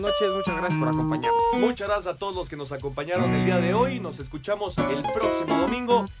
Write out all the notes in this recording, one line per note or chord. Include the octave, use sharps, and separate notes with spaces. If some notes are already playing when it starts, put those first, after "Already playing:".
D5
F#3
D#3
A#4
B3
B2 F#3
E3 B3 D4 C#5
C5 G#5
E4 F#4 C5 D#5
C#4 E4 F4
B3
G3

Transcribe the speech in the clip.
noches. Muchas gracias por acompañarnos. Muchas gracias a todos los que nos acompañaron el día de hoy. Nos escuchamos el próximo domingo.